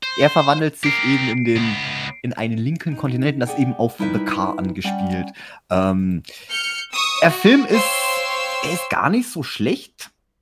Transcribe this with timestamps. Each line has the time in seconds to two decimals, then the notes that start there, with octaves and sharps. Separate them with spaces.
0.03 C5
0.84 G4 A#4 C7 D7
1.56 C#2 B3
2.92 D#4
3.46 G4 G#4 D5 F#5 G5
3.99 G3 D#4 E4 A#4 B4 E5
4.84 G3 C#4 D5 F#5 G5
6.50 F6 G6 C#7
6.91 C#6 D#6 E6
7.27 F#4
7.71 C5 C#5 F5 G5 C6 E6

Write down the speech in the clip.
er verwandelt sich eben in den in einen Lincoln Continental, das eben auf The Car angespielt. Ähm, der Film ist, er ist gar nicht so schlecht.